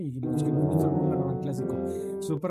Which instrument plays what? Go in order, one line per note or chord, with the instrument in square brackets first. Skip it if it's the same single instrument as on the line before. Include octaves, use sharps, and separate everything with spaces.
[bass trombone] B2 [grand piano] D#3
[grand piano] D3
D3
[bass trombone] F#2 [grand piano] D#3
[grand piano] E3
F#3
[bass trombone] F2
[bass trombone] F2 [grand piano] G3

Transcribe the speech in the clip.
y los que nos gusta el Bomberman clásico. Súper